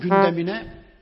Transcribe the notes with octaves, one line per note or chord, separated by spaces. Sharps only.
G3